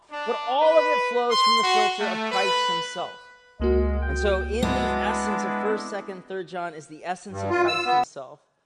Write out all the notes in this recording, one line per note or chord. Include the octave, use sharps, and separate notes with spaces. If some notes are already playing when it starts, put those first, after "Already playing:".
D4
B4
C6
F#4
A3
B4
C#2 G#3 A#3 F#4
G5
G#3 B3 D4 E4
G2
F4
E6
B3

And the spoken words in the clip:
but all of it flows from the filter of Christ himself. And so, in the essence of 1st, 2nd, 3rd John is the essence of Christ himself.